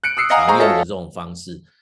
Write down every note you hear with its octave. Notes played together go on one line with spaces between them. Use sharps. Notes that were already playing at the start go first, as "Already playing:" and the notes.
F#6 C#7 D7
D#6 E6 C7 C#7
D#5 F5 F#5 G#5 A#5 D#6
G#4 C5 G#5 A#5 C#6
F4 F#4 A4 C#5 D#5 E5